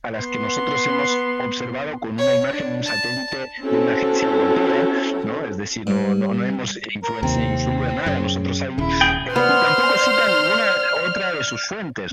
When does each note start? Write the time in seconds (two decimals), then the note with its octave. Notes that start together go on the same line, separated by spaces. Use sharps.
0.19 B3 C6
2.18 C#5
2.52 D4
2.84 A5
3.60 C4 C#4 E4 F#4 A4
5.87 G2
7.03 A#4
7.23 D#2 C3 C4
8.06 F#2 C#3
8.78 D#1 C#3 E4
9.01 G#4 G5
9.36 B3 C5 D5 C6 F6